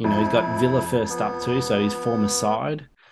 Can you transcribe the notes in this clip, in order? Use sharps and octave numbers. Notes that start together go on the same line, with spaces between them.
F2 E4
B3